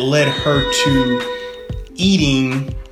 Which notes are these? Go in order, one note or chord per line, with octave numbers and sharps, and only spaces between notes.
B4 A#6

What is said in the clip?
led her to eating